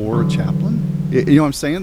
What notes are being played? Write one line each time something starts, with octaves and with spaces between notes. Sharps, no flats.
D3 E3 F#3